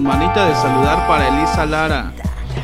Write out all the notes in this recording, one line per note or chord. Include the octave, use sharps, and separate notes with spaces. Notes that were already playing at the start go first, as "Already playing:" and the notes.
A4 F5 G5 A5 D6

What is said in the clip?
manita de saludar para Elisa Lara.